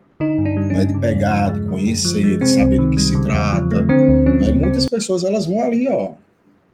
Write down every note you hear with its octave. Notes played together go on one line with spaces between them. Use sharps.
D3 D#4
G2
D4
G3
C#4
G2
C#3
E2
F3
G#3
D3
F#2
F3
G#3
C3 C4
C#2
D#3
G3
C#3
E2
F3
A3
D3 C4
D2
F3 C#4
D2
C#3 C4